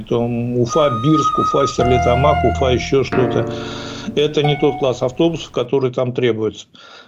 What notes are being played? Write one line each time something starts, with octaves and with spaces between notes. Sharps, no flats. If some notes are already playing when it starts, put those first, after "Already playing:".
D#6
E1 E3 F5
F#2 A#2 D3 A#3
F#5